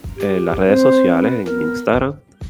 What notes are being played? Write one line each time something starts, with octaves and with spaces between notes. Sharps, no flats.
G4
C4 C5
B4
B3 A#4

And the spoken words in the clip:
eh, las redes sociales en Instagram,